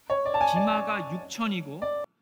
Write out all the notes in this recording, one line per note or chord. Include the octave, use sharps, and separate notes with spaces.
C#5
D5
A5
G#5
D5
D5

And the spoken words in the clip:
기마가 6천이고